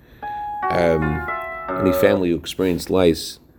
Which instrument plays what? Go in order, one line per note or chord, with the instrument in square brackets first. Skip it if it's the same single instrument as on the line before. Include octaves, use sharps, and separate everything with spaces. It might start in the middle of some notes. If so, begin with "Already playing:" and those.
[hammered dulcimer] G#5
F#4
F4
E5
F#2